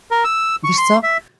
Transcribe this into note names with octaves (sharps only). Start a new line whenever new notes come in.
A#4
E6
C#6
C6
E5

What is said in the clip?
wiesz co,